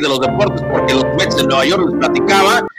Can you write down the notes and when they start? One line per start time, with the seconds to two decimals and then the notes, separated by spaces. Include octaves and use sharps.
0.24 D2 C3 A3 F5
0.50 D5
0.63 D5
0.70 A4
0.75 D2 C3 A3 C5
1.01 D5
1.26 A2 F3 A3 C5
1.77 A2 F3 A3
1.93 D4
2.04 F4
2.16 G4
2.28 A2 G3 A4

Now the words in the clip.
de los deportes, porque los Mets en Nueva York, les platicaba,